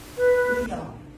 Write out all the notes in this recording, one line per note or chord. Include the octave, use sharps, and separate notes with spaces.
B4